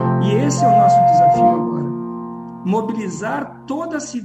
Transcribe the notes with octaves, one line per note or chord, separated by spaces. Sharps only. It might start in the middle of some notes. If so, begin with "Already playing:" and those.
Already playing: C3 F3 A3 C4
F5
F3 A#3 F4 A#4